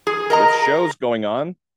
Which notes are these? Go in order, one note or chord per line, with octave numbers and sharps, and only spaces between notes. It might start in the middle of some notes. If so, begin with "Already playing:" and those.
G#4
A#4 D#5 A#5